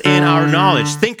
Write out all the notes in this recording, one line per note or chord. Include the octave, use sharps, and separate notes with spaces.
D3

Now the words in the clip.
in our knowledge. Think